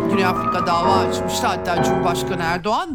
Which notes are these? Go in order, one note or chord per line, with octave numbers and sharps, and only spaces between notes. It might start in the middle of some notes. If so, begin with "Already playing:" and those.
Already playing: A#1 A2 G3 D4 C6
D6
D#6
D#6
D6
C6
G1 F#2 F#3 A3 C4 A#5
D2 C3 F#3 A3 C4 G5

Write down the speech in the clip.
Güney Afrika dava açmıştı. Hatta Cumhurbaşkanı Erdoğan